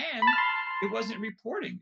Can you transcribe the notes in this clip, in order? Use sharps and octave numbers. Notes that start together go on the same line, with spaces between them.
B5
A5
F6
C6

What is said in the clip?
And it wasn't reporting.